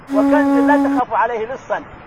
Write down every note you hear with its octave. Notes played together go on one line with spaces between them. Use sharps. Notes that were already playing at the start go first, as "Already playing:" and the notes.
C#4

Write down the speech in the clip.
وكنز لا تخاف عليه لصا